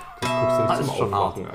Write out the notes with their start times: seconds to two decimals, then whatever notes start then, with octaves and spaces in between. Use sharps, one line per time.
0.22 B2 E5